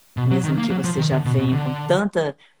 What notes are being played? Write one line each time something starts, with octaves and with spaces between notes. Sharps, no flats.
B2
F#3
D#3
A#3
F#3
F3
D#3
D3
B2
B2
D3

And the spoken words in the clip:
mesmo que você já venha com tanta,